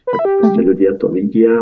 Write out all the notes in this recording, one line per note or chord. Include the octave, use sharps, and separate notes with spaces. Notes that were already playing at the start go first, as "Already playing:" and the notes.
B4
B5
E5
G4